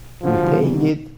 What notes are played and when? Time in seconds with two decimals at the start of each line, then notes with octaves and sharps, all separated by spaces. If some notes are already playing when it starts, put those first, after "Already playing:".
0.23 B2 D3 F3
0.42 E3 G3
0.63 C3 E3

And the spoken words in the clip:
you're paying it